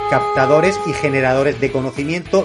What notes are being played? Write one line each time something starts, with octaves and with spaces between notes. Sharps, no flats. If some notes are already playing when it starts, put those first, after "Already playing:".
Already playing: G#4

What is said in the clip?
captadores y generadores de conocimiento